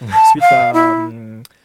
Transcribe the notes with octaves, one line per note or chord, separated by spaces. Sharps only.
A5
F5
E4